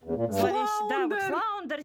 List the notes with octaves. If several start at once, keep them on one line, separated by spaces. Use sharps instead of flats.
E2
A#2
G2